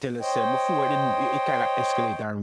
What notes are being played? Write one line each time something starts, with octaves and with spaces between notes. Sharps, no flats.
C5 C#5 D#5 G5